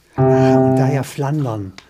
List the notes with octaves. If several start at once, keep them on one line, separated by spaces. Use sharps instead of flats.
C3